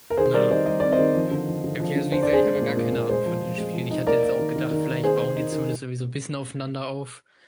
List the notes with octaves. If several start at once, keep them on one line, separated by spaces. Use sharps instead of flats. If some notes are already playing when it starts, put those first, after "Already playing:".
A#4
D#3 G#4 C5
G3 A#4 D5
D#3 C5 D#5
G3 D#5
C4 D5
C5 D#5
D#3
F3
D3
F3
D3
F3
D3
D4 C5
D5
D4 G#4 C5
G#3
A#2
A#2
A#2
G#3 G#4 C5
F3
F3
G#3
F3
D#4
A#3 A#4 D5
A#3
D#3
D#3
D#3
D#3
A#3 G#4 C5
A#3
D#4
D#3